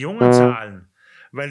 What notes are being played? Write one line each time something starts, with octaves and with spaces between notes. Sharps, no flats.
B2